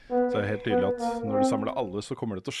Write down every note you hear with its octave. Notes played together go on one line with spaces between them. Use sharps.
B3
B3
A#3
C4